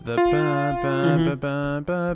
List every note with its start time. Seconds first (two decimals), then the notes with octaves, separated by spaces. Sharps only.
0.17 F4